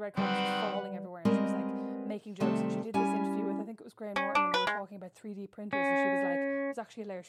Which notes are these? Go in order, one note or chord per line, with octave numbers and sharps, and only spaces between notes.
D#3 G3 C4 B4 F#5
G3 G#3 B3 C4 A#4 D#5
C3 D#3 G3 A3 C4 A5
G3 C#4 E4 G#5
C#4
D4
B4
G#3
C#4